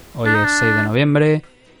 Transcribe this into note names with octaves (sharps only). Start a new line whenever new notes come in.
D4
D#4
D4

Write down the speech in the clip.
Hoy es 6 de noviembre.